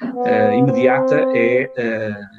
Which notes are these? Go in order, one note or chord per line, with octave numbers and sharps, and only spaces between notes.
B3
C4